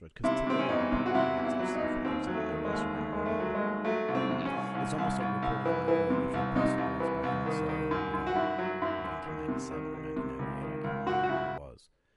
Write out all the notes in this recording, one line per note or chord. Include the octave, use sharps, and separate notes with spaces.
C3 E4
C3 C4
C#4
E2 D#4
C3
F#4
C3 E4
E2
E4
F#3
D#4
E2
D#2 C4
F#3
A3
D#3
G#3
D#2
D#2 A3
D#3 G#3
A3
F#3
G#3
D#2
F#3 A3
C2
C4
C3
C#4
C2
C2
C2
C2
C2
E3
E3
C3
C2
C3 D#4
C2
E3
C2
D#3
D#3
F#2
F#2
F#4
F#2 E4
F#3
F#2 E4
F#2
D#3
C3
D#3
D#3
C3
C#2
D#3
C#2
F#2 F#4
F#4
C#3 E4